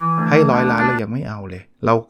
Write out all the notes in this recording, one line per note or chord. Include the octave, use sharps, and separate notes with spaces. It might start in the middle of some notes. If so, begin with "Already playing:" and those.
Already playing: E3
D2
D3
D4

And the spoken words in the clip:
ให้ร้อยล้านเรายังไม่เอาเลย เรา